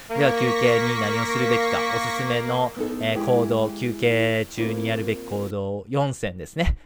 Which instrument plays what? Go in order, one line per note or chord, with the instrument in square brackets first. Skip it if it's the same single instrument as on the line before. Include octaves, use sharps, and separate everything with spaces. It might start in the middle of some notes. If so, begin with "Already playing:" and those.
[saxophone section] A#3 [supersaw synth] C#6 A#6 B6
[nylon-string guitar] B3 D#4 A4
E3 G#3 E4 G4
A#3 C4 E4 F4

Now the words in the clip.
では休憩に何をするべきか。おすすめの、えー、行動、休憩中にやるべき行動4選ですね。